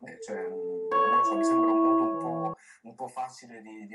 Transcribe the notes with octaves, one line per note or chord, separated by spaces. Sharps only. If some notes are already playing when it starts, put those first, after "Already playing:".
A4
C#5
E4
E3